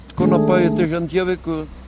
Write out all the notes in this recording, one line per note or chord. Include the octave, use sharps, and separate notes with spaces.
D#3 G#3 A3 D4 G#4